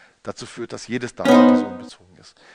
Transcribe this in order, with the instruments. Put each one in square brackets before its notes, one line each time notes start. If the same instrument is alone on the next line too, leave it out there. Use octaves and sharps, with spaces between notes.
[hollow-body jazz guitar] C#4
B3
D#4
C5